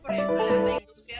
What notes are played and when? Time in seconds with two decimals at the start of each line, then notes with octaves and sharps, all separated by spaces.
0.08 G3 E5
0.18 D5
0.29 E3 B4
0.39 A4
0.49 G2 B4